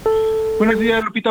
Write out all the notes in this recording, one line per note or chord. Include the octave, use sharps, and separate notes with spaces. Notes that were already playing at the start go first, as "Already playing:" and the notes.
A4